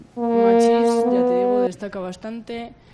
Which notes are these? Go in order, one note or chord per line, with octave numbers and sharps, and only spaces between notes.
A#3
B3